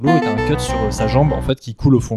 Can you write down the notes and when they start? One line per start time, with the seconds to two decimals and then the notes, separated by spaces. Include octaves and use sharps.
0.07 B3 F4
0.22 A4
0.38 B1 A4
0.53 B3
0.68 B1 C4
0.98 B1 C4
1.28 C4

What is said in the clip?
l'eau, et t'as un cut sur euh, sa jambe en fait qui coule au fond